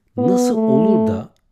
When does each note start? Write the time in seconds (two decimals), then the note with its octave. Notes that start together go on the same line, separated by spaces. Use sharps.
0.18 B3
0.53 A3